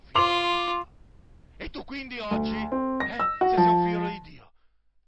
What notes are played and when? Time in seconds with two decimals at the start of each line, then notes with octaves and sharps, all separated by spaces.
0.15 F4 C6 D6 F7
2.31 D2
2.72 C4
3.00 A#6
3.20 E6
3.41 F#4
3.57 F3